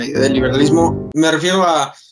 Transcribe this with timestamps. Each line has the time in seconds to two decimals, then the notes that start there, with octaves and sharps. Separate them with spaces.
0.15 A2 F#3
0.37 B1
0.58 B2 G3
0.80 G1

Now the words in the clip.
la idea del liberalismo. Me refiero a,